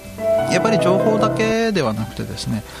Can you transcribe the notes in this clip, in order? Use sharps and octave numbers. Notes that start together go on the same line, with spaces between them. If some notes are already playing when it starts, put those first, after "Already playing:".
A3 E5
C2 F#5
E3 E5
C3 D#5
A3 C5
C2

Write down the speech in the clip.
やっぱり情報だけではなくてですね